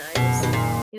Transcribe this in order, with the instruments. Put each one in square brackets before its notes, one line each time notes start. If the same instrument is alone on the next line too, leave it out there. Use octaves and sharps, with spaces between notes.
[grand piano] F#1 [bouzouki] B2
[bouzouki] B2 [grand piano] D#3
[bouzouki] A#2